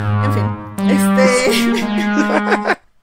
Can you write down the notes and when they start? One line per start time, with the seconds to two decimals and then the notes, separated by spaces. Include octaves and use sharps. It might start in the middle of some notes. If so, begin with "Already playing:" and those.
Already playing: G#2
0.78 G3
1.48 A#3
1.82 G#3